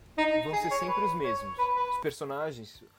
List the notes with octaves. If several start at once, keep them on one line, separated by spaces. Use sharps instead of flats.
D#4
G#4
C#5
B4
C#5
B4
B4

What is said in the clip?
vão ser sempre os mesmos. Os personagens,